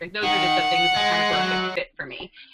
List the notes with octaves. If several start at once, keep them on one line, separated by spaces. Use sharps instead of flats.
D#3 F#5
G#3
F#3